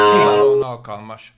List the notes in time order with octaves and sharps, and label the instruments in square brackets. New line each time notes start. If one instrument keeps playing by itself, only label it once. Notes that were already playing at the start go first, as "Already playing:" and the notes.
Already playing: [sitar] G#2